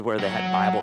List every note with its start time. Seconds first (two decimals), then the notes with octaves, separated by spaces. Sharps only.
0.20 F#3 F#5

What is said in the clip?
where they had Bible